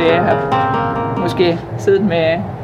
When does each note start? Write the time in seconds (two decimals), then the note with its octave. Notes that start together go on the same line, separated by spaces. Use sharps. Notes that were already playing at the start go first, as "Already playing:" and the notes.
Already playing: A#3 C4
0.08 C#3
0.31 C#3
0.52 A#3 C4
0.74 A#3
0.96 A#3
1.16 A#3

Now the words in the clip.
øh, har måske siddet med